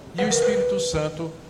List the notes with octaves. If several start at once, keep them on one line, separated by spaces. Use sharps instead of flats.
D2 D3 F3 B4
A#4
B4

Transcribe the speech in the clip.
e o Espírito Santo